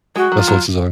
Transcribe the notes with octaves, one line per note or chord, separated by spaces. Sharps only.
G#3 F#4
F#3
F4
F#3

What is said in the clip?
Das sollst du sagen.